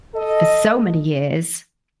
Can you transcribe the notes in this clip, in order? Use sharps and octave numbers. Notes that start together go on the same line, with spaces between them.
A4 D#5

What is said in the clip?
for so many years